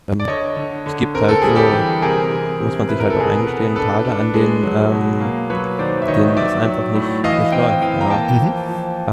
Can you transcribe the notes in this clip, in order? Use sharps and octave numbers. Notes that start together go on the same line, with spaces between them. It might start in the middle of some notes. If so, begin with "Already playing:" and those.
D5
D3 C#5 D#5
D3
D3
C4 A#4
A4
G3 G#4
G4 A4
E3
C3 G#4 A#4
C3
C3
E4 B4
A#4
A4
B2 G#4 A#4
B3
D4 A4 B4
D4
G#3
F#3
B2
A#3
F#3 B4 C#5
D#3 C5 D5
E5
D#3 C#5 D#5
F#3 D5 E5
F#3
A2
E3 D#5 F5
C4 F5 G5
E3 F5 G5
A#5
A#3 G5 A5
F3
F3